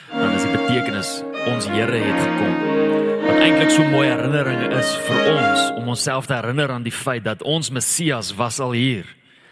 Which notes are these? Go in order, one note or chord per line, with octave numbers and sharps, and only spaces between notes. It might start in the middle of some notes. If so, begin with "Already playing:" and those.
D#3 A#3 C#4 F5
D#3 C#4
D#3 G#3 C#4 D#5
F4
F3 A#3 C#4 D#4
D#3 G#3 C#4
F3 A#3 C#4 D#4
D#3 C#4
D#3 G#3 C#4 F4
D#5
D#3 G#3 C#4 D#5
F5